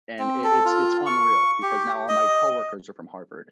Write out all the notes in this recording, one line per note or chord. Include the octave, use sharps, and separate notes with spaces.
C4
A4
F4
C#6
G4
D#5